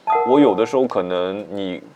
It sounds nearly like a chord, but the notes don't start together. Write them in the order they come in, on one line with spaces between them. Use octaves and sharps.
A5 D#6 F#5 A#4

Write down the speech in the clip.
我有的时候可能你